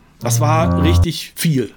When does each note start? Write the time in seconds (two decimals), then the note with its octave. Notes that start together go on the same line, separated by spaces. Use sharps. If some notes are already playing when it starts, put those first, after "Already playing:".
0.20 A#2
0.58 F2